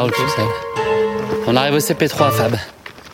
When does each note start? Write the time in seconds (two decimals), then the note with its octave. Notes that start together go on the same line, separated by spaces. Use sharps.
0.11 A#4 C#5 C6
0.76 G#3 A4
2.17 A2 D5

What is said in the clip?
roule tout seul. On arrive au CP3, Fab.